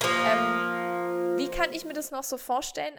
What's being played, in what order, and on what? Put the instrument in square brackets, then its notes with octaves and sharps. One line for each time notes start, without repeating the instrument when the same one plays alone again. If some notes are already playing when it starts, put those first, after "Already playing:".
[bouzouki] F3 A#3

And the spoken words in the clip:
ähm, wie kann ich mir das noch so vorstellen?